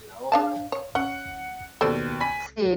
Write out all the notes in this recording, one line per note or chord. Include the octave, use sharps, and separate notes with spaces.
D4 F5 A5
C#5
C#4 F#5
D#2 B2 A4 C5 D5
G#5 B5 B6